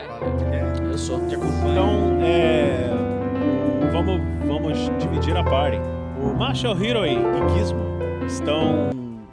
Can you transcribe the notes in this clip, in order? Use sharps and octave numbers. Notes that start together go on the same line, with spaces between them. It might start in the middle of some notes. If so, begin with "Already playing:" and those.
E2 C3 E3 C5
D5
E4
E4
F4
E2 D3 G4
F4
D4
C4
F4
F4
B3
G2 E3 C4
B3
C4
C4
D4
D4
E2 D3 E4
D4
B3
C4
E2 B2 B4
A4
A4
C5
C2 B2
D5
F4
G4
A4
B4
F2 D3 C5
B4
C4
E4
G2 D3 B3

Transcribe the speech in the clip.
É. fala que quer. Eu sou. Te acompanha. Então, é. O, vamos, vamos dividir a party. O Marshall Hiroi e Gizmo estão